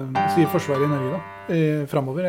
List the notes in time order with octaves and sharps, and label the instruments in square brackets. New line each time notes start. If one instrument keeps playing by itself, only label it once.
[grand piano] G2 [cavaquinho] G5
[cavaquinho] D6
D5